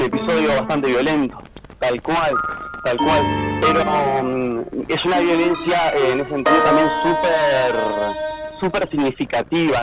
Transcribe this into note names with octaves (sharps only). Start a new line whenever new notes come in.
A3
D#6 F6
D2 G2 D4 A4 A#5 G7
G3 F4 D#6
D4
E4
D#6
F#5
F#4
D3 A#3 D#4 D#5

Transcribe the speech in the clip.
episodio bastante violento, tal cual, tal cual. Pero mm, es una violencia eh, en ese sentido también súper, súper significativa,